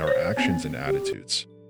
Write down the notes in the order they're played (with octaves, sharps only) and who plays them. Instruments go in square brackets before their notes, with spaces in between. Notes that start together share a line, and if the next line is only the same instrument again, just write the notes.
[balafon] C5 C#5
B3 C4
[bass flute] G4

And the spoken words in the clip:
our actions and attitudes.